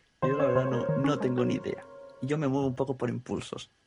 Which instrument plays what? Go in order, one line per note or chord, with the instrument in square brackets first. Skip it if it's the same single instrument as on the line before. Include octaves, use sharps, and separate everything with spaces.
[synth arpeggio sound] D#3 [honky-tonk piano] C5
[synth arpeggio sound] C#4 [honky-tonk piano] C#5
[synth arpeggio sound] C3 [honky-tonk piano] C5
[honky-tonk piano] C5
[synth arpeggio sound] G#3 [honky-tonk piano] A#4
[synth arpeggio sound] D#3
C#4
G#3
F#4